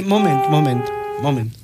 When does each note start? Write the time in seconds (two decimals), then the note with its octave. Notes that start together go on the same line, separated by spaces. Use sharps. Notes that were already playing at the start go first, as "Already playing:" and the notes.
0.16 G4
0.73 G#4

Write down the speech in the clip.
moment, moment, moment.